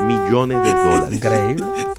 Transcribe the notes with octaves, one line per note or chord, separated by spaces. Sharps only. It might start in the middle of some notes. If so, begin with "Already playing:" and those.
Already playing: G4
F#4
G4
G4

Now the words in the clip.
millones de dólares. Increíble.